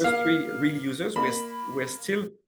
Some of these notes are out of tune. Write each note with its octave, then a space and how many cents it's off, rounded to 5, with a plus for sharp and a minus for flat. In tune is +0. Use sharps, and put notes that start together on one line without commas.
A#3 +30 F5 +0
A#3 +0 D#5 -45 B5 +0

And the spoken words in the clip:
First three real users We're we're still